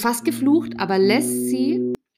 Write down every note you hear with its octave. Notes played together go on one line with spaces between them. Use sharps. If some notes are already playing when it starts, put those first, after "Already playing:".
A#2
B2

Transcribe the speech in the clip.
fast geflucht, aber lässt sie